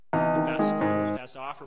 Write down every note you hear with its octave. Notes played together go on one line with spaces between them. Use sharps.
E2 D#4
D#3
D#3 G#3
G#2